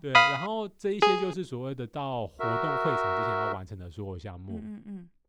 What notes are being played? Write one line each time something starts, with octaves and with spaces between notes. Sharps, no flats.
F5 B5 D#6
G#4
F#4 A#4 E5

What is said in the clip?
对，然后这一些就是所谓的到活动会场之前要完成的所有项目，嗯嗯